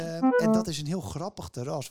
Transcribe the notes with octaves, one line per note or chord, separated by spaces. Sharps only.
C4
B4
A3